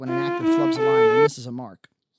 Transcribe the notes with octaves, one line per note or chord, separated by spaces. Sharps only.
F4
E4
A4